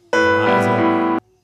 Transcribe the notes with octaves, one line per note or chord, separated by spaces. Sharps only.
A2 B4
G3 B3 E4
A2